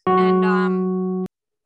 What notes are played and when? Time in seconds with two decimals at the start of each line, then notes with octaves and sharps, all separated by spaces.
0.07 F#3 F#4